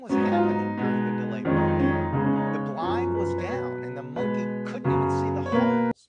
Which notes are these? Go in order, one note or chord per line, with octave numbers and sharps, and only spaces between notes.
G#2 F#3 B3 C#4
D#4
F4
D#4
B2 G#3 B3
F2 D#3 G#3 C#4
D#4
D#4
C#4
D#4
D#4
C#3 G#3 B3 D#4
C#4
D#4
C#5
F#2 F3 B3
B4
C#5
B2 F#3 B3 B4
B2 G#3 B3 B4
F#2 C#3 F#3 B3
C#5
B2 A#3 B4